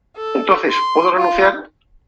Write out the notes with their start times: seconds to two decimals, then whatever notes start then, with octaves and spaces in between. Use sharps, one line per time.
0.17 A4
0.69 C6
1.17 F4